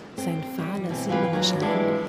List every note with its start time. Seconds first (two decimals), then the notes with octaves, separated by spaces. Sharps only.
0.18 C4
0.59 G3
0.89 B2 E3 C4
1.09 E3 F4 G4 B4
1.33 D#2 F#3
1.62 E3 G3 G#3 D4 E4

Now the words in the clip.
Sein fahler silberner Schein